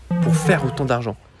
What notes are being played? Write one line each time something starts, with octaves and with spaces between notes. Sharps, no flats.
F3
E3
D#3
D3
C#3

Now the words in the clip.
pour faire autant d'argent?